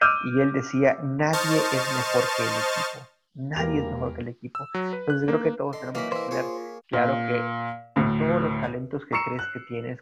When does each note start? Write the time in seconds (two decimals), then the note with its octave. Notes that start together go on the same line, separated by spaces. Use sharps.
0.01 D6 E6 F6 G6 D#7
1.33 C5 D#5 A5 C#6 F6 A6
3.56 E1 E2 A#3 G4 A#4 A#6 F7
4.55 E6
4.74 F#3
4.93 B4
5.10 F#6
5.28 A#3
5.73 D3 D#5 C6
5.95 E3 F#3 A#3 D#4 B5
6.12 E3 E4 C5
6.31 F4 G#4 C#5
6.93 A#2
7.96 D2 A2
9.12 A#5 C#6 E6 C7 C#7 E7
9.39 F#6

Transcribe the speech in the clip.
y él decía, nadie es mejor que el equipo, nadie es mejor que el equipo. Entonces creo que todos tenemos que tener claro que con todos los talentos que crees que tienes,